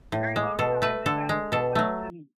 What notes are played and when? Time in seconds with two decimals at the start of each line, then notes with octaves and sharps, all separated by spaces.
0.12 A2
0.36 G#3
0.59 B2 A4
0.82 A3 B4
1.06 D3 A4
1.29 G#3
1.52 B2 A4
1.75 F#3 A3